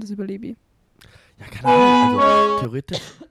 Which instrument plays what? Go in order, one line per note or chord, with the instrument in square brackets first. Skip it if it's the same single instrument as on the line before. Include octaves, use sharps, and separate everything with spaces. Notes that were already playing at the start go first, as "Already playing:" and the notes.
[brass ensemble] B3 B4 [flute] G#5
[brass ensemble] G#3 C#4 [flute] C#6